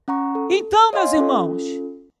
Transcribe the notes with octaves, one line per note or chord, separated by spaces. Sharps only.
C#4 F#5 A#5 C#6
A4
C#5 D#5 F5 G#5 C6
C#4 F4 A4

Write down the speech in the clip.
Então, meus irmãos,